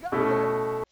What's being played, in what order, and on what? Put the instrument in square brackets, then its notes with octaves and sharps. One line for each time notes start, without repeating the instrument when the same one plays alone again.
[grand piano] B2 A3 C#4 E4